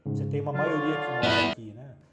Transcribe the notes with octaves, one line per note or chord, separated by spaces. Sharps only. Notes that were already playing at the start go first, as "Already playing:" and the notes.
G#2 C#3
D3 F#3 F4
C#5
G2 B3 E4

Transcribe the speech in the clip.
Você tem uma maioria que mora aqui né,